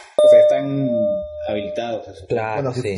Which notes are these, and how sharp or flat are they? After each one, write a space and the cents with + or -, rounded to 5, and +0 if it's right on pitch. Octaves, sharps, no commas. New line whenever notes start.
D5 +45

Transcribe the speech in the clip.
O sea, están habilitados. Eso. Claro, bueno, si, sí.